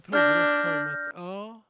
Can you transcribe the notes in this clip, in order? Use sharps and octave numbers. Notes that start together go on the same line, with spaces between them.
D4 F6 G6 A#6